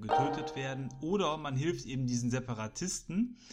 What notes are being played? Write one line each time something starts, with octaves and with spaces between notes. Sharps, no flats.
D#4 A#4 G5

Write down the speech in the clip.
getötet werden. Oder man hilft eben diesen Separatisten.